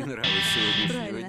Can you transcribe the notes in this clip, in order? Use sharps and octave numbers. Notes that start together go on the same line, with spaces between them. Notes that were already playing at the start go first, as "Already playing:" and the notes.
E3 G3